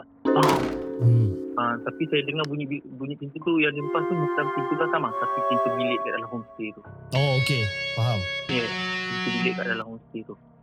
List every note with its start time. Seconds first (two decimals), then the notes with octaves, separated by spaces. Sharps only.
0.25 C#4 D#4 F#4 A4 C5
3.78 F4 G4 C6
5.09 G4 C#5 E5 C#6
7.15 C#5
8.50 F#3